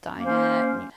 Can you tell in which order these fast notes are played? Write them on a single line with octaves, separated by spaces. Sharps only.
A#3 C#4 C5